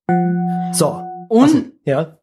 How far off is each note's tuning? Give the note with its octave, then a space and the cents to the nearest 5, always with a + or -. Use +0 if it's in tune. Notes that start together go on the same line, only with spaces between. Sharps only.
F3 +10 F#5 +0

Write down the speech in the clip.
Mhm. So. Und Ach so, ja.